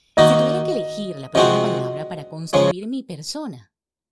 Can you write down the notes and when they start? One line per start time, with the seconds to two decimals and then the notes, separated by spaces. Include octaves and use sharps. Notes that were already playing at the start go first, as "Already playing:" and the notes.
0.17 D#3 A#3 D#4 F#4 D#5
1.35 C3 F3 G#3 C4 F#4 D#5
2.53 C#3 F3 G#3 C#5